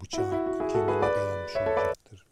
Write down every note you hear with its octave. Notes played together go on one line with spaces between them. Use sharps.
E4
F#4
E4
F#4
E4 G#4
F#4 A4
G#4 B4
B4 D5
C#5 E5
A4 C#5
B4 D5